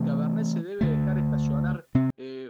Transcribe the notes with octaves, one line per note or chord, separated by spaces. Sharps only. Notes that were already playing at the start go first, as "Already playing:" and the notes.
Already playing: C3 E3 A3 C4
D2 D3 A3
C3 C4